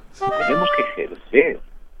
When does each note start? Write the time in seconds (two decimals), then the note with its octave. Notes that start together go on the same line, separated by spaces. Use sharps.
0.22 G4
0.31 D#5
0.40 F5
0.50 D5